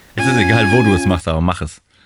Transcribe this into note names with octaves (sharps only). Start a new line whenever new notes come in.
C#4 F4 G#5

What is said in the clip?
Es ist egal, wo du es machst, aber mach es.